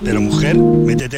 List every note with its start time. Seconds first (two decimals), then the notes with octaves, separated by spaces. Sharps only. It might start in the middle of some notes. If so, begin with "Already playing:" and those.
Already playing: G#3 F#4
0.12 D#4
0.32 D#3
0.53 A#3 F4
0.73 D#3